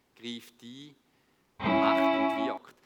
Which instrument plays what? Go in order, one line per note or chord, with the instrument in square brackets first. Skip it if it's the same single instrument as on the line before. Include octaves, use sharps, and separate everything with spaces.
[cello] C#4 E4